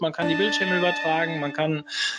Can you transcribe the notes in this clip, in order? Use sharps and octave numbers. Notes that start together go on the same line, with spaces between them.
D4 D#5 A5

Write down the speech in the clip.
Man kann die Bildschirme übertragen, man kann